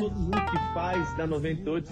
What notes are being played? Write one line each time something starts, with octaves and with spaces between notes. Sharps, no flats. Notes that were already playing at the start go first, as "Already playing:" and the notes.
Already playing: F#4
G#4
G4
A#4
A4
A#4